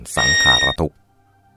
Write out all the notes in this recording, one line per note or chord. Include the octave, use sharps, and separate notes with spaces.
A#6